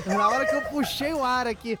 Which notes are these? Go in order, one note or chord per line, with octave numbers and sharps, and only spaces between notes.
G5
C#6
D6
D#5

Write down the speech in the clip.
Na hora que eu puxei o ar aqui.